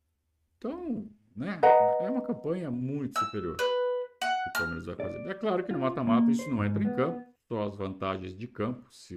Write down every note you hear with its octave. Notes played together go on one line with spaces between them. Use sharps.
B4 D#5 F#5 A#5
E6
B4
F#5
F6
D5
F4
A#3
C5
G#2
B3